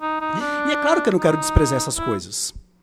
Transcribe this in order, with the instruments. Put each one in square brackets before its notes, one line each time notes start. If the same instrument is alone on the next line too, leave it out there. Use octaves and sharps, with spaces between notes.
[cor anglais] D#4
D#4
D4
D#4
E4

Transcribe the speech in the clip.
E é claro que eu não quero desprezar essas coisas.